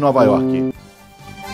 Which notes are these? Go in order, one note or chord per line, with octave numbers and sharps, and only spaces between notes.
C3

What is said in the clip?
Nova York.